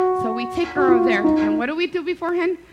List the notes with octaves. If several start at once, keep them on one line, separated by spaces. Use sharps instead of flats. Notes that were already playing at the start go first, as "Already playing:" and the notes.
Already playing: F#4
F#4
F4
D#4